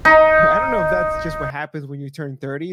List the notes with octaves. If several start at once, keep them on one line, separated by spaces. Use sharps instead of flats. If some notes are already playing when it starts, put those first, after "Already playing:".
D#4